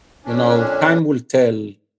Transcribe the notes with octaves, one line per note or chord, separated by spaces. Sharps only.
F2 A#2 C#4 D4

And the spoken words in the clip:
You know, time will tell